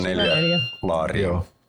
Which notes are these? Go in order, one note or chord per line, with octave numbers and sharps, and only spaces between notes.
G6
E6
F6